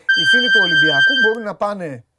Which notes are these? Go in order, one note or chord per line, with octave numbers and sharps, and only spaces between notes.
G6